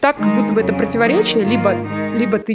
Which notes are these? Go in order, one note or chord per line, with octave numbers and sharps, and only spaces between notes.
D#3 G#3 D#4
F2 C#3 F#3
D#3 F#3 A#3 D#4
G#2 D#3 A#3 F4
D#3 G#3 D#4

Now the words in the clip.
так, как будто бы это противоречие, либо, либо ты